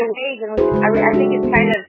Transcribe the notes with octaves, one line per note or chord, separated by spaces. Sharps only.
E4 F#4 G#4 B4 C5
C#3 G#3 C5
D4 A4 E5
G#3 D4 D#4 F#4 G4
B3 C5
E3 G#3 A4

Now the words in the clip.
a ways, and which I, I think it's kind of